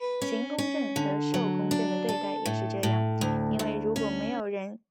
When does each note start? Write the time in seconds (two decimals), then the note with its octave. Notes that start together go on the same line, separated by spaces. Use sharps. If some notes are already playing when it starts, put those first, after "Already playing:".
Already playing: B4
0.22 C#4
0.58 C#4
0.96 D3
1.34 F#3
1.71 D4
2.09 A4
2.46 A2
2.83 A2
3.21 D2
3.59 D2
3.96 C#4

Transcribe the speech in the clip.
行公正和受公正的对待也是这样，因为如果没有人。